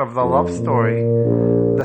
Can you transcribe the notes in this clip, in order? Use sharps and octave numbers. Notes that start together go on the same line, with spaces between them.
F2
A#2
A#1